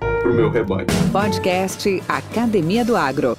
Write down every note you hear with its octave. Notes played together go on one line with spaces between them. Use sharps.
A1 A#4
G#2 D#3
G2
D#3 F#3 A#3
G2 A4